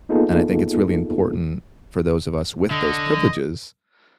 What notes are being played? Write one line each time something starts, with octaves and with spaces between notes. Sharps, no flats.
A#3 B3 D#4 F4 G#4 A4
D3 D#5